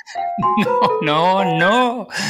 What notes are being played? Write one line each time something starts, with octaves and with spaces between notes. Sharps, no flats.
F5 G5
F#4 G#5 C6
B4 C5 A#5 B5
A4
B4 F#5 G5 A#5
G6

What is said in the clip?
No, no, no,